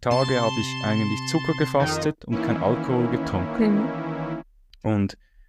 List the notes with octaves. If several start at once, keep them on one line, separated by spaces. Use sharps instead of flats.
C3 A5 C6
F2 D#3 D#4
D#3 E3 A#3 C#4 E4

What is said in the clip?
Tage habe ich eigentlich Zucker gefastet und kein Alkohol getrunken. Mhm. Und